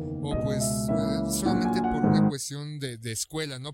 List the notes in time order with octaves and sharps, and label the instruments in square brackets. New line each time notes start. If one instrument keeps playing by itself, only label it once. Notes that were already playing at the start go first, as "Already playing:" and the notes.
Already playing: [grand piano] F#1 E2 D#3 A#3
C#2 B2 G#3 D#5
E5
C#2 C#3 E3 A#3 E5
A#1 A#2 F#3 F#5
G#5
F#5
G#1 G#2 D#3 G#3